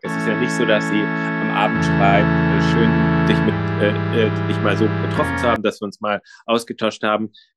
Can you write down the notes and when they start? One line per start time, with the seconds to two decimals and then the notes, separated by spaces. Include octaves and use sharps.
0.04 E3 A3 C#4
1.75 E2 C#3 E3 A3
3.45 G#2 E3 G3
5.15 F2 C3 F3 A#3 C#4